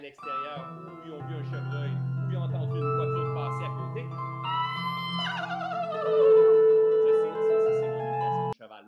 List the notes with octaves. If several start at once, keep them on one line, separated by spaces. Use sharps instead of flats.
B3 D6 E6
E3
F4
C3
B3 F6
F6
F3
E4
A2
D6
C4 E6
E6
G#3 C6
D6
F4 C6
C6
E3 C6
E4 D6
C6
D6
B3 E6
C6
F3 D6
D6
F3
F5
E4
A3
A4
E3 B4
A4
E3 A4 B4
A4
D4 B4
B4
G#3
A4
B4
F4 C5
E5
C3 F5
A5
A3 G#5
A5
B5
F3